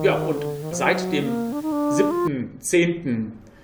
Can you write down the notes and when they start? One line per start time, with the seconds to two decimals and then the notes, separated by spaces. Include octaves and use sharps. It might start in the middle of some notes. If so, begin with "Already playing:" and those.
Already playing: D#3
0.32 D3
0.62 D#3
0.72 F3
0.82 F#3
1.22 A#3
1.52 D4
1.62 D#4
1.72 D4
2.11 F4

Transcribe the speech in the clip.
Ja, und seit dem 7.10.